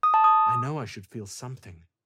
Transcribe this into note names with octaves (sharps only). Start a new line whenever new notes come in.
D#6
A5
D#6